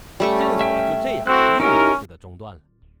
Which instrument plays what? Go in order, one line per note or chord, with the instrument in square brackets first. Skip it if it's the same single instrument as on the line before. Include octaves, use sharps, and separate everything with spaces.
[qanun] G3 A3 C#6 [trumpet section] C#4
[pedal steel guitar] E5 G5
[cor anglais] C4 [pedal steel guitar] E4 A4 F#6 [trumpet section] F#4
[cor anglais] C#4 [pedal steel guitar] D#4 E4 G4 [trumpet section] A#4